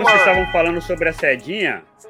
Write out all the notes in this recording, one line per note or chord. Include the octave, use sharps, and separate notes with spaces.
G#5 F#6 B6 D#7 G7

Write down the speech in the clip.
mano. vocês estavam falando sobre a Cedinha,